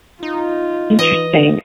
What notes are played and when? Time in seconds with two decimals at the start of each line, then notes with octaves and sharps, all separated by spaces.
0.23 D#4 F4
0.99 E3 B4 D#5